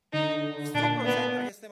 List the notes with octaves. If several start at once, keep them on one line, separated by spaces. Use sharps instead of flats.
D3 D#4
A#2 D4
B3